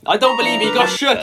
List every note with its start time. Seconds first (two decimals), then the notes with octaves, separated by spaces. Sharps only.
0.25 A#5 B5 C#6
0.41 F3 D4 E4
0.63 D3 A#4 B4 D6
0.79 F#3 A5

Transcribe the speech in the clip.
I don't believe it. He got shook.